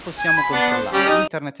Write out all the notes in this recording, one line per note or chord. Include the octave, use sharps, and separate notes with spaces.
G#5
B5
B3 D4 F#5
C5
G3 C#4 G4
D#4